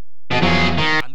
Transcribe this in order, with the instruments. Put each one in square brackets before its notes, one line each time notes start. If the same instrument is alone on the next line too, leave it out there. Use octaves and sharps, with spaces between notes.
[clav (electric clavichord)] G#1 F#4 D#5 [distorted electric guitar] B2
[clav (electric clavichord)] E2 F3 F5 [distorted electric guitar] F#3 G#4
[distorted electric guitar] D#3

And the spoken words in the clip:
And